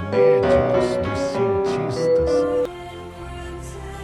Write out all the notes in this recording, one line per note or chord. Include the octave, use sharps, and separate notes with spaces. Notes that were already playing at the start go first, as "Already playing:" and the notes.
Already playing: C#4
G3 B4
B1 C#5
B2
C#4
G3
B1
E3 B4
D4